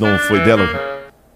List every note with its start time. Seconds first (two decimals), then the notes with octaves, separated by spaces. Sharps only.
0.04 D4
0.33 E3
0.56 A#3
0.73 C#3